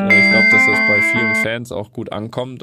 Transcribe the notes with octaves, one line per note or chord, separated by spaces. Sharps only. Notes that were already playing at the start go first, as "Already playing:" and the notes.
Already playing: G3
E4 C7
A3
C4
A3
E4
A3